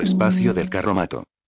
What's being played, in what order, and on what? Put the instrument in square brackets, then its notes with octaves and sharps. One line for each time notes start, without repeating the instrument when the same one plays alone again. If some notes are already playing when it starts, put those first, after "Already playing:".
[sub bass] F#3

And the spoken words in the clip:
espacio del carromato.